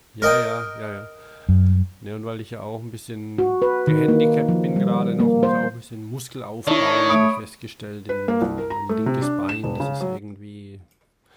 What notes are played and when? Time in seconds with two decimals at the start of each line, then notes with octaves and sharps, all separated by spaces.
0.22 A#4 D#5 G5
1.49 F#2
3.38 F#4
3.62 B4
3.87 D#3
4.08 A#3
4.49 F3
4.76 G3
5.20 A#3
5.43 C5
6.67 D#3 D4 E4 C#5
7.09 A3 B5 D#6 D7
8.09 B4
8.28 A#3
8.42 C2
8.58 A#4
8.70 A#5
8.89 A3
9.06 C3
9.22 D4
9.49 E7
9.63 E1
9.80 C#3
10.01 F#3